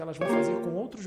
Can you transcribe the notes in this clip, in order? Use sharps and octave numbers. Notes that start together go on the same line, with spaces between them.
A#3 F4 G4 C#5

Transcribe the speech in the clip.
elas vão fazer com outros